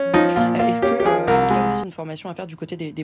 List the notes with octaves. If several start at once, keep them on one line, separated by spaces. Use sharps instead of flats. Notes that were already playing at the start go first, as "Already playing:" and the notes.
Already playing: C#4
F3 D#4
A#2 F4
A#3 F4
C#4 G4
G4
F3 G#4
C2 A#4
G#3